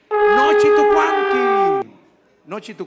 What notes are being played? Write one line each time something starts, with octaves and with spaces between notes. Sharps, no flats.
G#4
G4